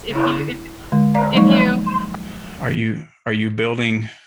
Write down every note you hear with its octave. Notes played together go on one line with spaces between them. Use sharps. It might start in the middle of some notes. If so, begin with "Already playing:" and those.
E4
D3 G#3
D5 F5 A#5
F3 F#3 G#3 A#3 D#4 C#6